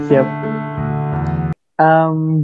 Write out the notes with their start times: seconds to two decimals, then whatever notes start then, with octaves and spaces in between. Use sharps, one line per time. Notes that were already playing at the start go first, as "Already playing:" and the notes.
Already playing: D3
0.10 A3
0.43 A3
0.77 D2
1.12 E2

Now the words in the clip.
siap. Um,